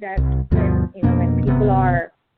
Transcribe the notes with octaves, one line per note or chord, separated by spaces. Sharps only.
C2
D2 G2 B2 F3
F2 B2 A#3 D4
G1 C3 B3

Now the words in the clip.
that when you know when people are